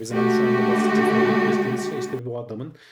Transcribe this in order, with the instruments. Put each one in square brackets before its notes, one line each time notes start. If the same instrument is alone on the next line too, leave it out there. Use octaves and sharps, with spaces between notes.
[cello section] D3 G#3 A3 F#4 G4